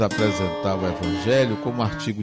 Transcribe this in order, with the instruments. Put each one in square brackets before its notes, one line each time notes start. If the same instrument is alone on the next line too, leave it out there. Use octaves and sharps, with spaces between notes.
[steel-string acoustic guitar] D#4
[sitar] G#2 [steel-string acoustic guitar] D4
[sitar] B2
A#2
A2
G#2
[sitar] G2 [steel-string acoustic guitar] D4
[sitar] A#2
C#3
C3
D3
D#3
D#3